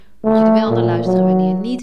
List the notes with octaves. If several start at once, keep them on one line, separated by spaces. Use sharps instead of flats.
A3
A#2
F#3